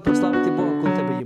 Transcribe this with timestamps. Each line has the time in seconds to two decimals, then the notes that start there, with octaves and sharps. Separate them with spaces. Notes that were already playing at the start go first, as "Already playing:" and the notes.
0.07 B3 D4
0.33 F#4
0.59 D3
0.86 F#3